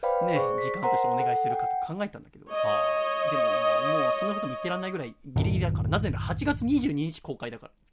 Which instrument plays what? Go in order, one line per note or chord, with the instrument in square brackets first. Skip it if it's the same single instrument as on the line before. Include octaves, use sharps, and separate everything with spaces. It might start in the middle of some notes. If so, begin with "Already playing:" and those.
[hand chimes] B4 C5 D5 F5 G5 B5
G#4 C5 D5 C#6
B6
A#4 C5 F#5 A#5 C6
A4 F#5
F#5 G5
[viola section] C#5 D#5
[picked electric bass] B1 F#2 A2 D#3